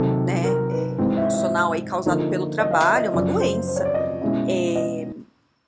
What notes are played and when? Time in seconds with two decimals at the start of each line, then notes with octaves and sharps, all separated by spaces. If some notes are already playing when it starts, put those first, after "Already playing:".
Already playing: C3 D#3 F#3 A4
0.44 A#4
0.71 B4
0.98 G#2 E3 G#3 C4
1.17 E5
1.34 E5
2.06 D3 F3 A#3 D#4
2.60 D#5
2.71 F5
2.78 E5
2.96 D#5
3.13 F#2 C#3 F3 D5
3.40 C5
3.67 C5
3.76 C#5
3.85 D5
3.94 D#5
4.22 B2 G#3 C#4 E4
4.75 D#5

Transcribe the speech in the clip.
né, é, emocional aí causado pelo trabalho, é uma doença. É,